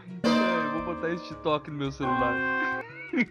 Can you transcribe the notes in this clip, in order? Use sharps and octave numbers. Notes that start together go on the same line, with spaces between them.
A#3 D#4 B4 C5 D5
C4 F#4 C5 G5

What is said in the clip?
É, eu vou botar esse toque no meu celular.